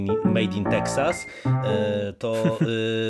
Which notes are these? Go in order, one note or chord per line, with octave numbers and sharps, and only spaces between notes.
A4
F#3
A#1
C7
C3
A3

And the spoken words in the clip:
Made in Texas, y, to y,